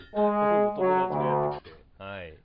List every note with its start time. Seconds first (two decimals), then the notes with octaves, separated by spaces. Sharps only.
0.15 G#3
0.79 F#3
1.10 D2